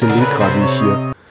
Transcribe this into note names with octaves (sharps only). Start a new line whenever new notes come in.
C#3 A#4
D3
C#3 B4
C3 C5
C#5
D#5